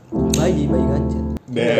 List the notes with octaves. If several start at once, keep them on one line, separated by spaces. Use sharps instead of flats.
D2 C3 F3 A3 E4
D2 C3 F3 A3 E4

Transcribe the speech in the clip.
Bayi, bayi gancet. Deh.